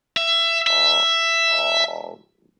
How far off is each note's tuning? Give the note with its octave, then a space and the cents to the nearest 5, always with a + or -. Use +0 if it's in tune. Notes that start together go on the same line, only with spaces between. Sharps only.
E5 +20
E5 +10